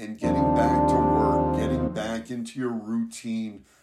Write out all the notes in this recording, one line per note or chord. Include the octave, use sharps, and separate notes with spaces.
D#2 F3 G3 C4 D4